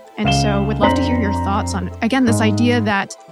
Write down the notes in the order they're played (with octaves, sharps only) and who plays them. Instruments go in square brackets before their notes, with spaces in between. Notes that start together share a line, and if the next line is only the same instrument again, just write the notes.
[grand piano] C#2 F5 E7 G7
F2 D4 C5 A#5 B6 F#7
G#2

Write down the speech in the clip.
And so would love to hear your thoughts on again this idea that